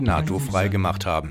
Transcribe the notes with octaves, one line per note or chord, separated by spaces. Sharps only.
E2
D#3
G3
C#3
G2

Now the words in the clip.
NATO freigemacht haben.